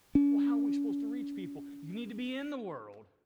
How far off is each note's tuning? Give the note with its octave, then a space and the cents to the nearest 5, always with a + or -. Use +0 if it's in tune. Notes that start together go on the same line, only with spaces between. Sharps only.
C#4 +45